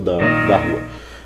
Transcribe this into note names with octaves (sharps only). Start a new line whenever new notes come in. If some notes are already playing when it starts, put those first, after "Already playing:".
A#2 D#3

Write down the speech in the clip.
da, da rua.